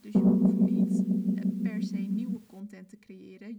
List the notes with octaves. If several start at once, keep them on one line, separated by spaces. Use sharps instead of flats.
F#3 G3 A3 B3